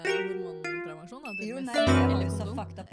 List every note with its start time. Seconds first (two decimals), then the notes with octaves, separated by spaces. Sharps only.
0.05 F#4 G4 A#4
0.64 F4
1.25 E7
1.74 D4 D5 E5
1.87 F#2 E3 C4 F#4 B4 F6